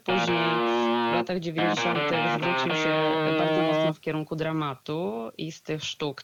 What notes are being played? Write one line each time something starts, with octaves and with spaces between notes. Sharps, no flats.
A#2
A#2
G#2
A#2
D3
A#2
C3
D#3